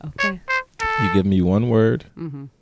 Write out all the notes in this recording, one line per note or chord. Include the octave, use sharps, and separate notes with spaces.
C#5
C5
A4